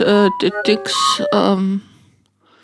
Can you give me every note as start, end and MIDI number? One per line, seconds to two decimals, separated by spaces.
0.10 0.41 83
0.48 0.62 68
0.48 0.62 75
0.48 0.62 90
0.63 0.90 67
0.63 0.90 73
0.93 1.13 84
0.93 1.13 85
0.93 1.13 87
1.17 1.36 74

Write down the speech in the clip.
Äh, Dix, ähm,